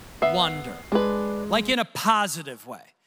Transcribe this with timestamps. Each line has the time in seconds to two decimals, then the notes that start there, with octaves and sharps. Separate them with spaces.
0.22 B3 E5 C7
0.92 G#3 D4 B4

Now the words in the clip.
wonder? Like in a positive way.